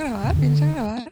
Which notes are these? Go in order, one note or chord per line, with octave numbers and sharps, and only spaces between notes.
C3
E2
D3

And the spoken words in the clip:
grabar? ¿Vienes a grabar?